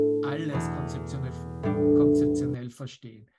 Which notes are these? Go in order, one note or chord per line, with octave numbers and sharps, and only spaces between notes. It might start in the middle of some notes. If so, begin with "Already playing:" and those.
Already playing: A2 A3 D4 A4
E2 B2 B3
A2 G3 D4